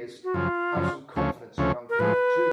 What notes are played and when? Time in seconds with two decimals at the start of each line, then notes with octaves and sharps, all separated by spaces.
0.23 F#4
0.34 F#2 C#3 F3 F4
0.75 F#2 C#3 F3
1.16 D2 C#3 F3 A3 C#4
1.58 D2 C#3 F3 A3 C#4
1.89 A#4
1.99 A2 F3 G#3 B4